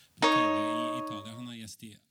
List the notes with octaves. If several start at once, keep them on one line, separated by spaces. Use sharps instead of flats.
D#4 C#5